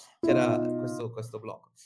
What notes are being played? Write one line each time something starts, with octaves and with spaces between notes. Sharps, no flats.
E4
B2 D#4 F4
B2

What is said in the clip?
c'era questo, questo blocco.